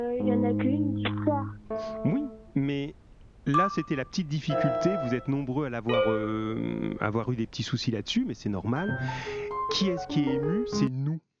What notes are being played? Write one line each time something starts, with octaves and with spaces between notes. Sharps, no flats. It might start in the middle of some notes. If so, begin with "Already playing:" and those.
G#2
A3
D6
D#3 F3 E4 E5
A4 C5
G6
C3
A5
G#4
C6
A4
C#5
F#5
D4
A#4
G#4
G#3